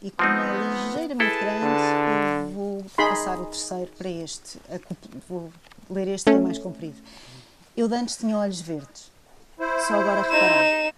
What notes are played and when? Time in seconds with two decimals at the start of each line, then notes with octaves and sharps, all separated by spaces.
0.19 F3 B3 C4 D#4
1.20 E4 G#4 A4 B4 A5
1.63 D3
2.98 D#4 G#4 B5 C6
6.27 A3 C#4
9.60 E4 C5
10.31 D#4 E7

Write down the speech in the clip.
E como é ligeiramente grande, eu vou passar o terceiro para este, vou ler este que é mais comprido. Eu antes tinha olhos verdes, só agora reparei,